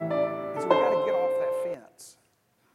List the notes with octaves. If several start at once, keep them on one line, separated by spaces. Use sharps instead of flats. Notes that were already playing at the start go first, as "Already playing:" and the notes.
Already playing: A2 E3 G3 E5
D5
A4
C5